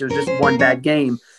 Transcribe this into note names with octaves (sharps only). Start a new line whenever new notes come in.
C#4 A#4
C#4 C5
A#3 A#4
C#4 C#5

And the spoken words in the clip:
It was just one bad game,